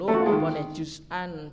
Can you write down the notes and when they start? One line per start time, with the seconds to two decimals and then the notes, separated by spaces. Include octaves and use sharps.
0.08 A3
0.14 F#4
0.20 F4
0.26 G#3
0.32 D#3